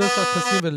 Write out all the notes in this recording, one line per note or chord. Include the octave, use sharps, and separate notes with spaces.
B3
B3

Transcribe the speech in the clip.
das, was passieren würde.